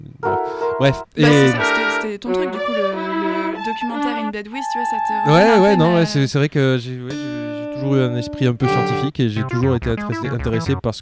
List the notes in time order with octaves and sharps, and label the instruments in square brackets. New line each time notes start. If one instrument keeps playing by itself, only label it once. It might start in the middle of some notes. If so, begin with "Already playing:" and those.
[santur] E4 F#4 A4 A#4
A#4 E5 C6
[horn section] B3 F4 B4 D5
A3 D4 E4 G4 A#4
[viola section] F#3
D5
E4
A5
D4
[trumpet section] G#5 A5
[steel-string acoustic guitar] D4
[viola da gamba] F#2 D3 G4
[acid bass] C3
F4
F#2
C2
G#3
E4
C#3
C#2
E3
F#2